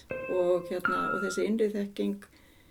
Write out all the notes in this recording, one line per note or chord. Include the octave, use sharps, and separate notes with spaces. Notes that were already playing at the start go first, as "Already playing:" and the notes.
C5
E6 F6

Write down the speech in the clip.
og, hérna, og þessi innriðþekking